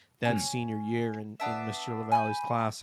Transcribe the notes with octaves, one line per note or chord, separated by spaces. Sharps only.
C#4
B3 D4 E5
G#5 B5 G6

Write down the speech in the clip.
that Hmm. senior year in in Mr. Lavalle's class.